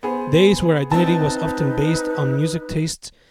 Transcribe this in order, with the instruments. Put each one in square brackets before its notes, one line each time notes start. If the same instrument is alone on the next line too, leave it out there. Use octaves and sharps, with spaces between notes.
[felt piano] B3 G#4 [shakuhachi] C5
[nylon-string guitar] C4 E5 [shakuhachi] D#4 [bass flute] B4 [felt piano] A5